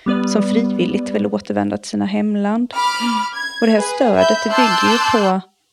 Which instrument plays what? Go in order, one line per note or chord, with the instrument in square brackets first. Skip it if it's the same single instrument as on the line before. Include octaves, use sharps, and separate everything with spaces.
[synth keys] G3 B3 B4 D5
[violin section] B5 D6 F6
G#6
G#4 B4
E5 B5 G6
A5 C6 D6 E6 F#6 G6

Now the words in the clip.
som frivilligt vill återvända till sina hemland. Mm. Och det här stödet det bygger ju på